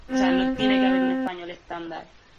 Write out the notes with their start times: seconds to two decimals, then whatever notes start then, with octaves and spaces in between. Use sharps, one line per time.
0.10 C4
0.56 C4